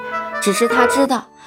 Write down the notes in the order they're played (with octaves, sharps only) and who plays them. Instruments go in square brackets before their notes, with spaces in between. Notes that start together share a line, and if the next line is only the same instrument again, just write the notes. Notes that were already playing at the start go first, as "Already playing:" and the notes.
Already playing: [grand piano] B4
[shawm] E5
D5
D#5
[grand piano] A#4
[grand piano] B4 [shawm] E5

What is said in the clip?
只是他知道，